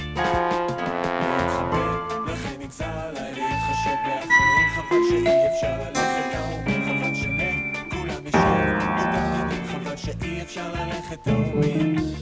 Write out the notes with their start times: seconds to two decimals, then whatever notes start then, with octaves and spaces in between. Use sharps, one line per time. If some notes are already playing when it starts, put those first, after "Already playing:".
0.17 F3 D#4 F#4 G#4 F5 B5
0.78 F2 B3 E4
1.30 C#5 B5
1.72 E2 A4 D5 F5 C6
3.41 A5
4.30 B5 B6
4.91 F4
5.26 E5
5.95 C4 F#4 G4
6.66 C#3 G3 G#3 D7
8.34 G#1 D#2 F3 A#3
10.79 A5
11.26 B2 D#3 G#3 A3
11.53 D3 E3 G3 A4
11.75 E3 D#4